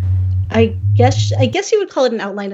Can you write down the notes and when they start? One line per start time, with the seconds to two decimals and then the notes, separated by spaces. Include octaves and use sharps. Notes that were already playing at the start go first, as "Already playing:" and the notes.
Already playing: F#2
0.45 F#2
0.53 G2
0.82 G#2
1.12 A2
1.22 G#2
1.31 A2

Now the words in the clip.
I guess I guess you would call it an outline.